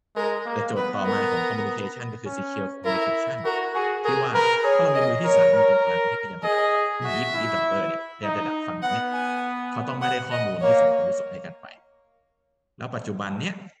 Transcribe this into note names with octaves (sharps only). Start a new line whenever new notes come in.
G#3 A#4
A#3
B3 B4
A#4
C#4
E4 A#4
F#4 A#4
F#4 G#4
G#4 A#4
A#4 B4
G#4 C#5
D#5
A#4 C#5
A#4
G#4 D#5
F#4 E5
E4
D#4
B3 F#5
G#5
F#5
D#5
A#3 C#5